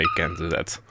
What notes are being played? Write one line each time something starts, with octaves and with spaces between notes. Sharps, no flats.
D#6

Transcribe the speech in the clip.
he can't do that.